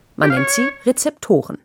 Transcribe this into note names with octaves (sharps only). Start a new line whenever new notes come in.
G4
F5
C#5